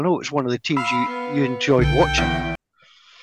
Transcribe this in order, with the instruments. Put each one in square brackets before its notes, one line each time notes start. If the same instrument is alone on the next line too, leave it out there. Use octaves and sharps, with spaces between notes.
[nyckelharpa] F5 [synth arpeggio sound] B5 E6
[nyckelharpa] B3
[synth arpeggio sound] B1 D3 [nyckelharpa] A4 G5
[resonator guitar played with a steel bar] E2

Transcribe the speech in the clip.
know it's one of the teams you you enjoyed watching.